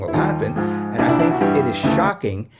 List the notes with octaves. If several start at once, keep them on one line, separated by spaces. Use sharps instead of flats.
E4
D#2 D#3 G3 D#4 F4
G#2 F3 G#3
C2 A#2 G3 D4 E4
D4 E4
D4 E4
E4 F#4
G2 E3 G3
D2 C#3 E3 A3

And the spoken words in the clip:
will happen. And I think it is shocking